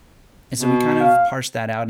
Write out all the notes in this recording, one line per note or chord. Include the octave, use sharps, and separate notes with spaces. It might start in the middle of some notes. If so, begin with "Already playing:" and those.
B2
F5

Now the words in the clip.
And so we kind of parsed that out.